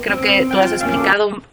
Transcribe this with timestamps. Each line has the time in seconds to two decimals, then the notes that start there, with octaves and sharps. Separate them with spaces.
0.09 C4
0.51 F4 G5
0.81 A#3 C#4 F5
0.96 F#3 A4 A5 D6